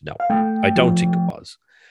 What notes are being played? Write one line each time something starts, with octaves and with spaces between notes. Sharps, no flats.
F5
A3 G5
F3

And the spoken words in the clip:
No, I don't think it was.